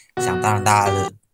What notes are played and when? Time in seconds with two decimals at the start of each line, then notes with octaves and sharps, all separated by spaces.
0.17 B2 F#4
0.86 G4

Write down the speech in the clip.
想当然大家的